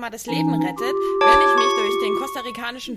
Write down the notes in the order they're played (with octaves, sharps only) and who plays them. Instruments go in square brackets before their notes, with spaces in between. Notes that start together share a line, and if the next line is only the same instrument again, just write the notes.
[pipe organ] E3 C#4 D#4
F4 G4
[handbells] C#5 A5 D6
C#6